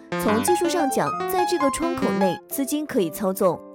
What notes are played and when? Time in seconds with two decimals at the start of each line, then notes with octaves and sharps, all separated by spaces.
0.12 F3
0.28 G2
0.48 G#5
0.65 D4
0.80 G5
1.07 D#6
1.20 F#4
1.38 G#5
1.60 C6
1.82 C4
2.02 G3
2.21 G#5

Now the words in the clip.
从技术上讲，在这个窗口内，资金可以操纵。